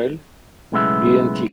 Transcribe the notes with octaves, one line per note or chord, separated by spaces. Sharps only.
B1 A2 C#3 G#3 B3 E5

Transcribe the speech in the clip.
él? Didn't he